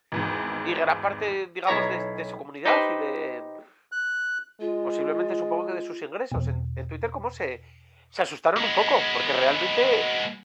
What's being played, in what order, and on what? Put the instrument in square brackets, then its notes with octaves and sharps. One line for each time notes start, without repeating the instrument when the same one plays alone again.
[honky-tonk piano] G#1 E2 G#2
[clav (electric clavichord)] B1 E4 C#5 A#5
D#4 G4 B4 C5
[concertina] F#6
[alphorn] G#3 [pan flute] F4
[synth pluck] E2 B2
[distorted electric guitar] G#3 B3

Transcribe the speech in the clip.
y gran parte, digamos, de, su comunidad y de posiblemente supongo que de sus ingresos en, Twitter, como se, se asustaron un poco, porque realmente,